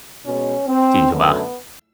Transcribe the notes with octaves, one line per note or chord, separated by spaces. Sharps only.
B2 G#3 C#4
C4
F#2 D3 F#3 A3 B3